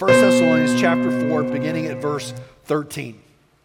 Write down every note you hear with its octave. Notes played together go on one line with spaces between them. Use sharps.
B2 C5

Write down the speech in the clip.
1 Thessalonians chapter 4, beginning at verse 13.